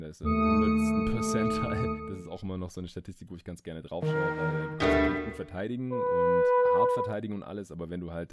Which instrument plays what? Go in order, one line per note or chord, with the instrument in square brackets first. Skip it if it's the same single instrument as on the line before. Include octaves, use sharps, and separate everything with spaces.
[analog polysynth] D#2 A3 D#6 C#7
[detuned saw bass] D#3 [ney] A#4
[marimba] D2 D4 A#4 [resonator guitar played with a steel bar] B2 G3 A3 [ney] B4
[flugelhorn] B4